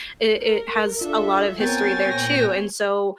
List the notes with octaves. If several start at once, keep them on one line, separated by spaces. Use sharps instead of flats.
A#4
D4 F4 A4 E5
B3 C4 A#4 C#5 G5 G#5 A6
A#2 A#6